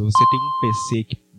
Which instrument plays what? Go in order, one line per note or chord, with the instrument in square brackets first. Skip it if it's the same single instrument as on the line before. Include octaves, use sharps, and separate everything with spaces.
[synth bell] C6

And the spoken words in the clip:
você tem um PC que